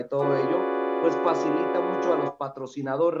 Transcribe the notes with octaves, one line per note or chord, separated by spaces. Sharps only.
C#4 F4 F#4 G#4 B4 D5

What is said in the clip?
y todo ello, pues facilita mucho a los patrocinadores.